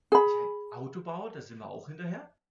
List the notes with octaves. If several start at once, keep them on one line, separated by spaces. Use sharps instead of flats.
G#4 B5